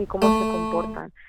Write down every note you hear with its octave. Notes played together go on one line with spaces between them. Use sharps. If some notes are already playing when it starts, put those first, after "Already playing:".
A3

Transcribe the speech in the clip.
y cómo se comportan,